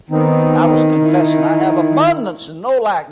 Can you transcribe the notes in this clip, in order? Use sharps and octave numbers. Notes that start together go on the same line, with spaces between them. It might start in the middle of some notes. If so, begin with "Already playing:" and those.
D#3 B3 C4 D#4
E4